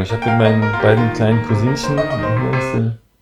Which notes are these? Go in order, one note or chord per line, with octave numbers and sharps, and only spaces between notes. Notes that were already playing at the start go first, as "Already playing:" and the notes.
A#3
G5
A#3 F5
A#3 D#5
A#3 A#4
F4
A#3 G4
D#3 F4
D#3
A#3
C3
A#3
D#3 C5
D#3 D#5
D#5
D#3 C5
C3
C3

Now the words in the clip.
Ich habe mit meinen beiden kleinen Cousinchen, hier hast du